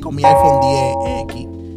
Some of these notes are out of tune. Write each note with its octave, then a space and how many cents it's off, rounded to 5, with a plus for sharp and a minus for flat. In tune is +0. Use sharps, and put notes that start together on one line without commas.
C#5 +10 G5 +45 A#5 +10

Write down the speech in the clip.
con mi iPhone 10X.